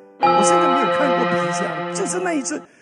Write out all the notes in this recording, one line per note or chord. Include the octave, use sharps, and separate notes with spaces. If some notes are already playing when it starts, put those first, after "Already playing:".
F3 G#5 E6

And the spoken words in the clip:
我现在没有看过皮箱，就是那一次，